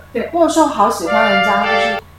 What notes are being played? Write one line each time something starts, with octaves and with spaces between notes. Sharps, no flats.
D5 F5
G4 A4 D5 F5 A5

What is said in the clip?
对我有时候好喜欢人家就是